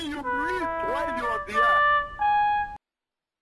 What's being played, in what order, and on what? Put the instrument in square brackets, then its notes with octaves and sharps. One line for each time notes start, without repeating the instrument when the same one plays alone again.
[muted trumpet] B4
E4
D5
D5
G#5